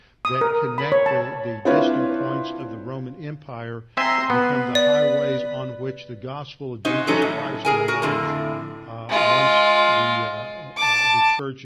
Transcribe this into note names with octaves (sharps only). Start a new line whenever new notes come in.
D#6
A#4
B5
C#5
A5
C4 D4 E4 F4 B4 C#5
C4 E5 G#5 A#5 C6
B3 B4
D5
C#4 D#4 F#4 C5
E3 F#3 C#4 D#4 A4
A2
G#4 A#4 G#5
F#4 A#4
F2 A2 D3
G#3 F4
A5 D6